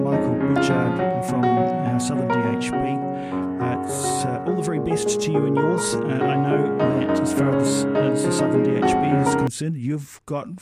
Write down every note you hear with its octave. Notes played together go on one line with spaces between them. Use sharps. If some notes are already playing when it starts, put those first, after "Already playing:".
Already playing: F3 G#3 C#4
F2 D#4
C#3
F4
F3
F#3 F#4
B2
F#4
F#3
B2
F#3
A#4
B2
C#3 F#4
F#3
F#2
F#2 F#4
C#3
F#4
F#3
G#3 F#4
A#2
G#4
G#3
A#2 G#4
A#4
G#3
A#4
A#2
C#3 F#4
G#3 F4
F#2 D#4
F#2 D#4
C#3
C#4
G#3
C#3 D#4
F3
D#4
G#3
F2 F#4
C#3
A#4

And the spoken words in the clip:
Michael Butchard from our Southern DHB. Uh, it's uh, all the very best to you and yours. Uh, I know that as far as, as the Southern DHB is concerned, you've got